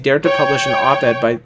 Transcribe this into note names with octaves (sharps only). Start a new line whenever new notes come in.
C#5 G5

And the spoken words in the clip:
dared to publish an op ed by